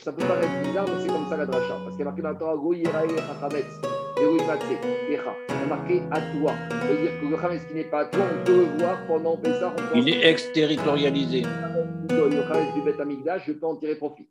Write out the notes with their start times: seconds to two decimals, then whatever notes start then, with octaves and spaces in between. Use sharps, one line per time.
0.20 F#2 C#3 F#3 B3
0.43 C#4
0.64 D#4
0.87 F#4
1.09 G#4
1.52 B4
2.85 D#2 D#3 G#3 E5
3.09 D#5
3.17 E5
3.50 D#5
3.84 C#5
4.17 B4
4.39 G#4
4.61 A#3
4.82 B3
5.49 E2 C#3 E3 G#3
6.15 A#3
6.48 A#3
6.70 A#3
6.81 B3
8.13 C#2 B2 F#3 A#3
8.46 A#3
8.79 A#3
9.45 B3
9.78 A#3
10.11 B3
10.77 F#2 E3 G#3
11.44 A#3
12.09 B3
12.31 B3
12.54 G#4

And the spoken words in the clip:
Ça peut paraître bizarre, mais c'est comme ça la dracha. Parce qu'il y a marqué dans la Torah Goy Chametz, Il y a marqué à toi. Ça veut dire que le Chametz qui n'est pas à toi, on peut le voir pendant Pessah. On peut Il est exterritorialisé. Le Chametz du Bet Amigdash, je peux en tirer profit.